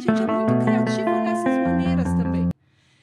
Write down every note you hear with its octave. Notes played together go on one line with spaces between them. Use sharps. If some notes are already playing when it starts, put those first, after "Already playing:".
A3
A3
B2
A3
A3
F4
F4
C4
F2
F2
F2
F2